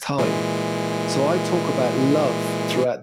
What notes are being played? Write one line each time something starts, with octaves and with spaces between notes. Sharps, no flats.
A#2 E3 G#3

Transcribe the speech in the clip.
time. So I talk about love throughout